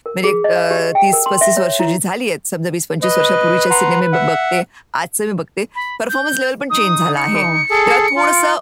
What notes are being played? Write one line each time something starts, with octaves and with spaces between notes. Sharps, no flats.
A#4
G#4
D#5
F5
G4
G5
A#4
C6
E5
C#5
E4
B4 D#5
F#5 A#5 C6
E5 F#5
B5
G6
D#4 D#6
C#7
G#4 A4
F4